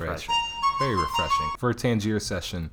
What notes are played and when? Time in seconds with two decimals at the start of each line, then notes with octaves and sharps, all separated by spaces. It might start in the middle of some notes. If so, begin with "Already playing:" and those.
0.28 A#5
0.63 C#6
0.79 C6
0.97 C6
1.14 A#5
1.30 C#6